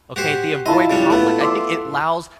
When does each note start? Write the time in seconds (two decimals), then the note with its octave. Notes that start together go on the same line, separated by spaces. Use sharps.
0.16 F#4 G4 C5
0.66 E4 F4 D#5 A5
0.90 C#3 G3 D4
1.10 A3 B3 F5
1.40 E5 C6 D6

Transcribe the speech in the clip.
okay, they avoid conflict, I think it allows